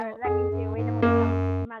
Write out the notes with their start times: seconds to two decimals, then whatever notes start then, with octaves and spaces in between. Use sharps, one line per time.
0.24 F2 G#4
0.50 F#2
0.76 G#2
1.02 F#2 A#3